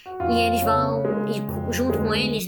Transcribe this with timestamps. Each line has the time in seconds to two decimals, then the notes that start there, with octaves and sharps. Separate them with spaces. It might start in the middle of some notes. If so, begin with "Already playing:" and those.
0.06 F#4
0.20 F2 F4
0.62 C#3 C#4
0.72 B3
0.82 C#4
1.05 C#3 G#3
1.48 F2
1.90 D2 G#3